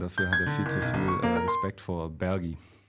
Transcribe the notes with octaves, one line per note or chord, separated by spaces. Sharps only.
G6
G#6
D3
F#1
B1
G1
C#6
A#3
A#4
C6